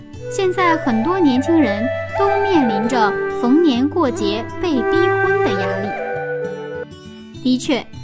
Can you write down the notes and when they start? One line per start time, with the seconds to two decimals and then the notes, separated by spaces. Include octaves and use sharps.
0.20 B4
0.62 D5
0.75 E5
0.86 A5
0.90 G5
1.03 A5
1.24 G5
1.37 D5
1.45 E5
1.59 D5
1.73 E5
2.16 A5
2.27 G5
2.42 G5
2.55 A5
2.62 B4
2.69 A4
2.90 G4
3.92 E4
4.06 E4
4.16 G4
4.20 E4
4.75 G4
5.47 B4
5.57 D5
5.72 E5
5.85 G5
5.99 B4
6.41 A4
6.54 A4
6.68 B4